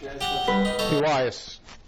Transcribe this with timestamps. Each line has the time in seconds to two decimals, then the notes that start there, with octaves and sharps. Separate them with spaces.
0.21 G4 F#5
0.48 G2 B4
0.65 D#4
0.79 D#4 A4 C#5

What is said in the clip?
Elias,